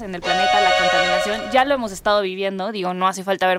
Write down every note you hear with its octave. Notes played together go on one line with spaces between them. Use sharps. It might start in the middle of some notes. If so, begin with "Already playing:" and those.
C#5 D#5 F#5 F#6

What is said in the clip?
en el planeta, la contaminación, ya lo hemos estado viviendo, digo, no hace falta ver